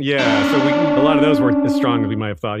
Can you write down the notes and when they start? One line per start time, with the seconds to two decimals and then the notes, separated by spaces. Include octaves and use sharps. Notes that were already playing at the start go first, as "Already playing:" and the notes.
0.20 C#4 D4